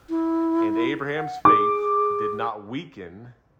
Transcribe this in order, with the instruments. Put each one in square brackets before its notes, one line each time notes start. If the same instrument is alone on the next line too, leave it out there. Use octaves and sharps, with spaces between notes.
[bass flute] E4
F#5
[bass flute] G#4 [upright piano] D6